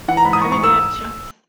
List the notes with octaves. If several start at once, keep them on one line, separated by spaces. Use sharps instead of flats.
E3 F#5
A#5
G#2 B5
D#6
G#2 C#6
C#6
G#2
E6